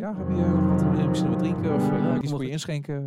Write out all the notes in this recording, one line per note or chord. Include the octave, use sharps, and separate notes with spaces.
F2 C3 D#3 F3 F#3
B2 D3 G3 G#3 B3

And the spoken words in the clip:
Ja, heb je nog wat, eh, misschien nog wat drinken? Of eh, Ja, kan ik ik iets voor je inschenken?